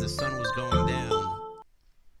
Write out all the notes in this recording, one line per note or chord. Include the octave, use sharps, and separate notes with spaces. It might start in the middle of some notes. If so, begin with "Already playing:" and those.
Already playing: D#2 D3 F3
D5
C5
D#2 D3 F3 A4
A4